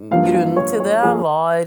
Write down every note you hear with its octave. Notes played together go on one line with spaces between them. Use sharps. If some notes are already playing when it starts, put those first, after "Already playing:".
G2 F3 A#3 F5
F5
C#5
C#5
F3 A#3 G#4